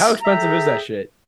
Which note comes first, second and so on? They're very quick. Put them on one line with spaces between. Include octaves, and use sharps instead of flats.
A#5 E5 G5 A4 G#4